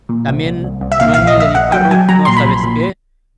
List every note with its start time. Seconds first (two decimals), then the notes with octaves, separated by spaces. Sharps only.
0.09 A#2
0.28 C2
0.45 C2
0.64 C2
0.81 C2
0.92 E5
1.00 A#2 F5
1.14 F5
1.19 A#1
1.27 D#5
1.37 A#1 E5
1.55 A#1 F#5
1.72 F#3 G5
1.91 F#3 G#5
2.09 F#3 A#5
2.25 A#2 C6
2.37 B5
2.45 A#1
2.63 A#2